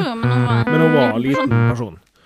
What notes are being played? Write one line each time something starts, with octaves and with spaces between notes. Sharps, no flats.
B2
A#2
B3
C5
A#2